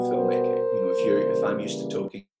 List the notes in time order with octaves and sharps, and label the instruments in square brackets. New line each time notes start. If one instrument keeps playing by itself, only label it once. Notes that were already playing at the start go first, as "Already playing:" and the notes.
Already playing: [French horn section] B2 G3 B3
A#4 C5
C#3 E3 G3 A#3